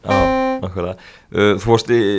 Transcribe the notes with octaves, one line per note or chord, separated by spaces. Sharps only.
C4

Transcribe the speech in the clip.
Já, Nákvæmlega. Uh, þú fórst í,